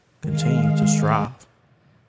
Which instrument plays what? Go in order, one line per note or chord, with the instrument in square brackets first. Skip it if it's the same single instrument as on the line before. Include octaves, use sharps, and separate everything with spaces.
[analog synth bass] D#3 [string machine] G#3 F5